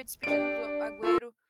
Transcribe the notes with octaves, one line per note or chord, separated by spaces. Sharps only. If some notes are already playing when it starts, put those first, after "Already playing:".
D4 G4 D5 D7
F4 A4 C#6